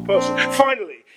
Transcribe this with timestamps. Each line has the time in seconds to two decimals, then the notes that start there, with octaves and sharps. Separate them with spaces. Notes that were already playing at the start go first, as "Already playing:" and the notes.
Already playing: A#1
0.12 C4 D4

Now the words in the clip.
person. Finally,